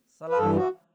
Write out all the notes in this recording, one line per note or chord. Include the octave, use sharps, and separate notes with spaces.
B4
G2 E3 A4
F#4